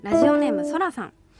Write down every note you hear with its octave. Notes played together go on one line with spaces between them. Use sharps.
E4
D4